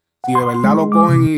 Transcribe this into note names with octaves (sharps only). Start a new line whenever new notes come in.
F#5
C6
G#3
D6
C3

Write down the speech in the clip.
Si de verdad lo cogen y,